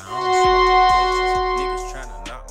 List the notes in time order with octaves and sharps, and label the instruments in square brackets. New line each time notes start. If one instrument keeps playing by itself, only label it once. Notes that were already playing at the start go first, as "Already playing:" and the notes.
[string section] F#4 C6